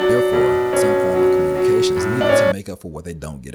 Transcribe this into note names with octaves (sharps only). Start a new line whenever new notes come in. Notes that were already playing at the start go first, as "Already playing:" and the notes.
Already playing: F#3 D4
B2
B2 C#4
F#3
F#3
A2
D4
C#4